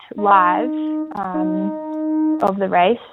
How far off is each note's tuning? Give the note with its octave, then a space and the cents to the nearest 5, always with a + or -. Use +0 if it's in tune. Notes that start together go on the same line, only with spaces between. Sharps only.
D#4 -15
D#4 -5